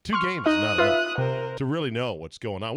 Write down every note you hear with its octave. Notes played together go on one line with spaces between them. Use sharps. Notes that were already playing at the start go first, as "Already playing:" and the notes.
C6 C#6 F6
D#4 D#5 D#6 F#6
F4 B4 E5
C3 A#4 C5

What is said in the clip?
Two games is not enough to really know what's going on.